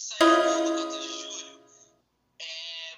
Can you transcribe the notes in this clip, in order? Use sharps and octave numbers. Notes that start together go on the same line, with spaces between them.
C#3 E4 F4 D#5